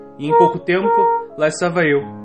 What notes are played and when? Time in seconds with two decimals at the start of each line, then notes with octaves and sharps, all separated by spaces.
0.30 A#4
0.84 A#4